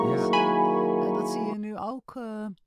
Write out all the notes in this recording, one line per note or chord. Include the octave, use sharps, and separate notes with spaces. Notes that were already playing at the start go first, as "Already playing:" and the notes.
Already playing: D#3 F#3 A#3 E4 G#4 A#5 C#6
G#5 B5